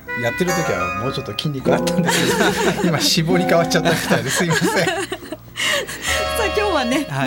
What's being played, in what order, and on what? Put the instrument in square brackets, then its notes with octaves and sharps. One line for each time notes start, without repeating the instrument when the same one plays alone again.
[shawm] B4
[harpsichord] C4 C#5 D6
[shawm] F5
D#6
[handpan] F3 B3 F4 G#4 B4 C5
G3 F4
C4 F4 F#5
[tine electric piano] D2 F#5 E6 [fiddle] C#5 D#5